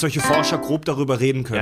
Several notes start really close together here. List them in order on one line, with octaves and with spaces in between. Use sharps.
G4 C4 D4 E4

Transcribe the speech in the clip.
solche Forscher grob darüber reden können.